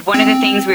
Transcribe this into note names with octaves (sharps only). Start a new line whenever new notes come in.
C4